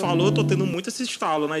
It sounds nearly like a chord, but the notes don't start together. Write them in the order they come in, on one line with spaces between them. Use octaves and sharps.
D3 B3 E4 G#3 C4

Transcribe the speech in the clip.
falou, eu tô tendo muito esse estalo, né?